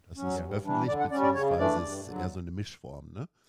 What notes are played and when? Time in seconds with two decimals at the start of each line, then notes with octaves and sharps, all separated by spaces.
0.17 F#3 C#4
0.40 G2
0.64 E3 G3 D4
0.87 D3 D5
1.00 F#5
1.11 G3 C#4 D5
1.23 D5
1.35 C#3 C#5
1.58 E3 A3 D4 D5
1.82 G2
2.06 D3 F#3